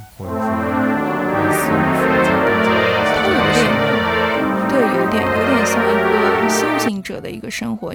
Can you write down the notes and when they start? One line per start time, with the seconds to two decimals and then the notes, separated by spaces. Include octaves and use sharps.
0.22 A2 A3 C4
0.56 D4
0.90 D#2 D3 F#3
1.25 D#4 G4
1.59 D#2 D#3 F#3 A3 C4 D#4
1.93 A4 C5
2.27 A2 F#3 A3 A#4 D5
2.62 C5 D#5
2.96 D#2 D#3 A3 D5 F#5
3.30 C5 D#5
3.65 A2 A3 A#4 D5
3.99 A4 C5
4.33 A2 G3 C4 D#4
4.67 D#4 G4
5.01 F#2 F#3 A3 C5 D#5
5.36 A#4 D5
5.70 F#2 F#3 A3 G4 A#4
6.04 F#4 A4
6.38 A#2 A3 D#4 G4